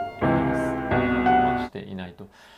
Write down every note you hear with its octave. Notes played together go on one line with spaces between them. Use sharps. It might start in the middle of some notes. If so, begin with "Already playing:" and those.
Already playing: F5
C#2 C3 E3
C2 B2
F#5